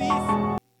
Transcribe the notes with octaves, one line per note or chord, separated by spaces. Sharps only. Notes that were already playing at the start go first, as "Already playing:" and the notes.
Already playing: E1 D#5 F#5
A5 C#6
G#3 A5 C#6